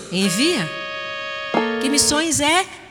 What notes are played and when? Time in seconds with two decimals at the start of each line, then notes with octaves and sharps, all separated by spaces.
0.21 C#5 D#5
1.54 A#3 A4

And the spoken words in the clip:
envia. Que missões é